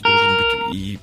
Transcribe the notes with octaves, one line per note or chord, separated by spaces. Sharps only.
A#4